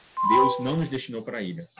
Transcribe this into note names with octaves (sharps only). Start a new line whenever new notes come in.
C6
B5
G5
B4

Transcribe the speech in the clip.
Deus não nos destinou para a ira.